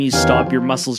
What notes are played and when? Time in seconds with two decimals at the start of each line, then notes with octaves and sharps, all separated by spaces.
0.13 E2 D#3 C#4 G4 F5 G#5
0.46 F3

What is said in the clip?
you stop, your muscles